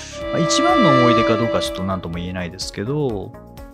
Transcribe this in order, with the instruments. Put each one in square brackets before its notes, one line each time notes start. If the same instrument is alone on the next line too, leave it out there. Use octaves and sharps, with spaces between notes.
[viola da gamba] E4 D5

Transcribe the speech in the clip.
まあ一番の思い出かどうかちょっと何とも言えないですけど、